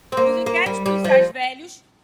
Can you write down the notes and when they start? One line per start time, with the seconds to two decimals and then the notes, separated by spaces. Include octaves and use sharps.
0.12 C4
0.17 A#3
0.46 A#3
0.66 G3
0.86 G3
1.04 F3